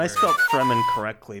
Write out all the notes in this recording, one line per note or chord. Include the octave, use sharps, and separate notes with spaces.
D#6
D6
F#6
A#5
B5